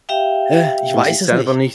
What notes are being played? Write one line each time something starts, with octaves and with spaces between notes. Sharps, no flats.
G4 E5 F5 G5